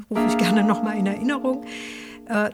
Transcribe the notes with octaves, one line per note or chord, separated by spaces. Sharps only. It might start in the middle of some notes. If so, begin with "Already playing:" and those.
A#3 D4 G#4 E5 F5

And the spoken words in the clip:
rufe ich gerne nochmal in Erinnerung, äh,